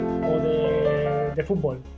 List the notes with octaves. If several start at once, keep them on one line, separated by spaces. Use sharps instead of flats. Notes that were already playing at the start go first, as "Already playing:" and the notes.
Already playing: C3 F3 A3
E5
C5
D5
F5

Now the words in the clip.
O de, fútbol,